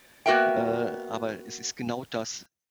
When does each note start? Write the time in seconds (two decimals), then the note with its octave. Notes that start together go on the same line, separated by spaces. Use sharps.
0.26 A#3 B3 F#4 A#4 E5 G5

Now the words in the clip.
Äh, aber es ist genau das,